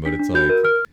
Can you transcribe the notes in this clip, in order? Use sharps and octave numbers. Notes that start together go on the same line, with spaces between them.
D4 B6
D4
F#4 G6
A#4
A#4 F6